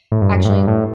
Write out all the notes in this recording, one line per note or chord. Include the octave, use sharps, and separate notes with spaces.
A2
G2
F#2
A2
G2
A2